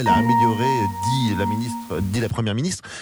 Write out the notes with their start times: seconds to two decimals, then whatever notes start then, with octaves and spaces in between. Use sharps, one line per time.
0.06 A#3 A#5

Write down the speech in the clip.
Elle a amélioré, dit la ministre, dit la première ministre.